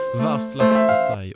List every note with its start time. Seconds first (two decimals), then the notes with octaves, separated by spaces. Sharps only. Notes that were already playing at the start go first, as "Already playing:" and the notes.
Already playing: C5
0.19 A3
0.60 A3 C5
0.75 E5
0.89 F5